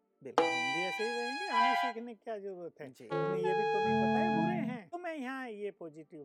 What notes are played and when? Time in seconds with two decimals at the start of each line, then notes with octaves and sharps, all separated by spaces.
0.38 E3 G5 B5
0.99 G#5
1.53 F5 G5 B5
3.11 D#3 C#4 F4 A4 C5
3.45 G#5
3.82 G2 C#3 A3
4.31 D3 F3 C4